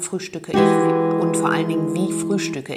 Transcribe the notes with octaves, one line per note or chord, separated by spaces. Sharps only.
E3 G#3 F#4 G4